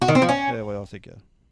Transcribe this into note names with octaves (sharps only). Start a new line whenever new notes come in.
F#4
D#3
C4
F3
C#4